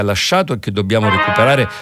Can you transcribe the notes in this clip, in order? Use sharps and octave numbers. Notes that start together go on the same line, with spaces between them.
A3
C5
D#4
G#3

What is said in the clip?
ha lasciato e che dobbiamo recuperare